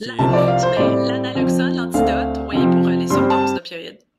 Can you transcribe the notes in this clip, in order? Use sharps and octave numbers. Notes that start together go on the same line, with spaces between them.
C2 C3 F3 C4 A5
D5
F5
C5
A2 G3 C4 D5
F2 F3 C4
D2 D3 A3 C4 F5
F2 C3 F3 C4
G2 G3 C4 C6
A5